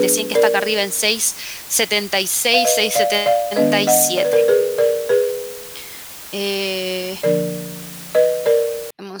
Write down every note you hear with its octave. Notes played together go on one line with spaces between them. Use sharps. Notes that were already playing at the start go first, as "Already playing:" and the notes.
Already playing: F#3 B3 D4 G#4 B4
A#4 D5
F5
B4 D#5
D5 F5
D5 F5
D#3 G#3 B3 D4 B4 D#5
D#5 F#5
D5
B4
A#4 D5
G#4 B4
A#4 D5
G#4 B4
D3 F3 A#3 D4 A#4 D5
B4 D#5
A#4 D5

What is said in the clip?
de 100 que está acá arriba en 6.76, 6.77. Eh, un